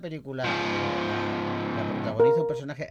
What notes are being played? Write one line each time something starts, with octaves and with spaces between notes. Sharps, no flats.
G#2 F3
A#4